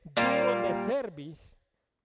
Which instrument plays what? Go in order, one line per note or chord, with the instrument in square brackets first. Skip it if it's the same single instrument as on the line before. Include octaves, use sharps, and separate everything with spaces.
[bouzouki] A#2 G3 A#3